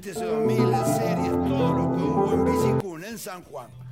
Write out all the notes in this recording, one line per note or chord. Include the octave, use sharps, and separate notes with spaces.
A3 F5
A3
B2
B2
A3 G5
E5
D3 F5
F3 D5
F2
F2
C3
E3 B4
F2
F2
D3
G3 G4
F2 A4
A3 B4
C3 A4